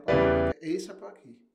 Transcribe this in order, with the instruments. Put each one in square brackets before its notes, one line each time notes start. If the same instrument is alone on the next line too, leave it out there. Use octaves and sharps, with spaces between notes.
[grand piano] E2 C#3 E3 G3 B4 D5